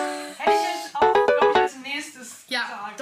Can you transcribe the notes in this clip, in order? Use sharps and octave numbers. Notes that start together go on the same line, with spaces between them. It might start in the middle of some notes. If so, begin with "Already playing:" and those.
Already playing: D4 F#4
E4 G#4
F#4 A4
G#4 B4
B4 D5
G#4 B4
F#4 A4